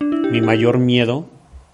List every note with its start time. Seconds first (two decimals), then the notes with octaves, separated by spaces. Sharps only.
0.01 D4
0.12 E4
0.24 G4
0.35 E4
0.43 G4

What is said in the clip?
mi, mayor miedo